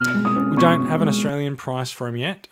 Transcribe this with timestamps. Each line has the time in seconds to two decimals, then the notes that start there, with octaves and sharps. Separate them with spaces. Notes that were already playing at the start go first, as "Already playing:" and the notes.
Already playing: B2 F6
0.14 G#3
0.25 D#6
0.36 C#4
0.57 B2 C#6
0.79 B2
1.00 G#3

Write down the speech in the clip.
We don't have an Australian price for him yet.